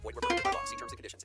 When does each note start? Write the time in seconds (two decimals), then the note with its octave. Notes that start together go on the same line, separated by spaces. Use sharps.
0.22 B4
0.30 F4
0.37 C5
0.45 G4
0.52 C#5